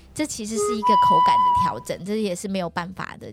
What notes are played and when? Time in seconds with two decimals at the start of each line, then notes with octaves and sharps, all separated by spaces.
0.55 G#4
0.84 B5